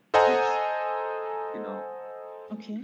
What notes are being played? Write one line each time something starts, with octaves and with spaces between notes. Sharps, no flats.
A4 C5 D#5 F#5 G#5 A#5